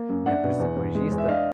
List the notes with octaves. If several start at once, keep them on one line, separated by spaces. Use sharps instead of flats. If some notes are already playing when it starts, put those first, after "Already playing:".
Already playing: A#3
F#2
D4 E5 F#5
B2
E2
E2
G#3
E2
E5
D4 D#5 F5